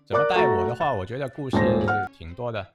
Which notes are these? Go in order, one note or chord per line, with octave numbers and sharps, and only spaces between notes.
A#4 D5 D6 F#6
A3 F#4 A#5 A6
A6
D#1 G#2 C5 A5 A#6
F#5 F6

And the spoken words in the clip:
怎么带我的话，我觉得故事挺多的。